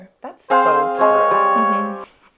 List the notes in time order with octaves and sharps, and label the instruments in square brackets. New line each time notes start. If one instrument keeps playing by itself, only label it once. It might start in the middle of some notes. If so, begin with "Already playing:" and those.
[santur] C4 G#4 F5 [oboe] C5
[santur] G#3 C4 [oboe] C#5
[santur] G3